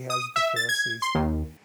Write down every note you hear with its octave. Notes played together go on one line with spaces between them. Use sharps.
D#6
E5
A6
G#6
C6
D#2